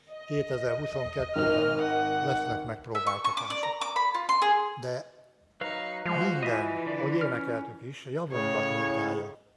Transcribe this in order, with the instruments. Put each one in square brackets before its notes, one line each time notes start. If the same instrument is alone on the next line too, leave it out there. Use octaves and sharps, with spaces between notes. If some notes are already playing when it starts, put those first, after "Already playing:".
[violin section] D#5
[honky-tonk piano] G#1 [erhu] F6
[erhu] F#5
[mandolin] E5
C#6
C#6
D6
D5
A#5
D6
B5
F4
C6
G#4
[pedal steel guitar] F#3 B4 F5 [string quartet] D#4
[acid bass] F3 [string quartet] G#3 F#4 C5 [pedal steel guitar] F5
[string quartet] E3 [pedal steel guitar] D#5 E5 G#5
[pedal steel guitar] D3 D5
C#4 F6
[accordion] A2 C#3 [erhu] C#5